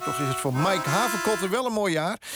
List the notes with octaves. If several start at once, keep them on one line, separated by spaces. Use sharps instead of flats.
F#4 E5
C4 D#4 E4
E4 F4